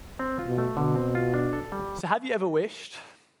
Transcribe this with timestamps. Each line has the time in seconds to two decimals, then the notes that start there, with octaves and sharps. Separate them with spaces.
0.19 C4
0.39 F4
0.47 B2
0.58 A3
0.77 B2 D3
0.96 C4
1.15 F4
1.34 D4
1.53 A4
1.72 G3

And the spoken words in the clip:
So, have you ever wished